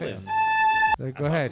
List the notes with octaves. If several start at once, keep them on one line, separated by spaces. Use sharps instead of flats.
A5